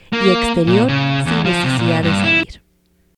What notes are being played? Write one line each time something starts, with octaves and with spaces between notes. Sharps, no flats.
A#3
A#2
C#3
E2
F3
C3
A#2
G2
E4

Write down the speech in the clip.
y exterior sin necesidad de salir.